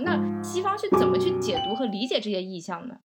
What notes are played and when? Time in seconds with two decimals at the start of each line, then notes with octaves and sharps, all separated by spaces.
0.04 G#2 F3
0.92 F#2 B2 G3 G#4 G#5 D6
1.54 G5 F#7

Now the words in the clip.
那西方去怎么去解读和理解这些意象呢？